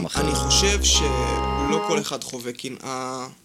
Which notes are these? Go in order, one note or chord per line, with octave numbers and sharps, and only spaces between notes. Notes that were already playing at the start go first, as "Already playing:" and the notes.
C2 B3 C#4 G#4
G#4 A#5 C6
G#3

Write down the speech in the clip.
אמ, אחרת. אני חושב שלא כל אחד חווה קנאה